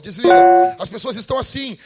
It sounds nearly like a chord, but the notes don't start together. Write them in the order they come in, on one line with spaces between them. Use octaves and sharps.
F4 C#5 F#5